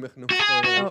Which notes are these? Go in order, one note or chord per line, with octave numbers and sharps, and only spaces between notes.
F#4
G#4
F#4